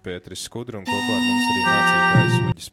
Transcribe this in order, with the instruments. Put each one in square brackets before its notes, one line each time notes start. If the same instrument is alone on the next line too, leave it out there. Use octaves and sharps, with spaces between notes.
[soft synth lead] B3 [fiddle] A#5
[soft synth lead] F3 [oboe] G4
[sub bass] A#2